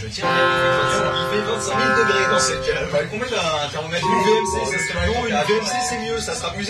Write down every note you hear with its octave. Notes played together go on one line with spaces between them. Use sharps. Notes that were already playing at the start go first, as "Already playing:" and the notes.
C3 F3
C3
F#4 G4 A#5 C#6
G#6 A6 C7 C#7
B5 C6
F#5 A6